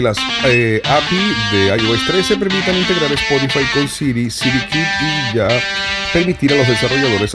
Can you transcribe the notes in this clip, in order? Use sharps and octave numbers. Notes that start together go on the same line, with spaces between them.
C4
A#3
A#3
D3
D3
A3
A#3
A#3
C4
D3
A#2
D3
A3
A3
A3
A#3
A3
A3
G3
G3
G3
A3
C4
A#3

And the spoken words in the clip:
las eh, API de iOS 13 permitan integrar Spotify con Siri, Siri Kit y ya permitir a los desarrolladores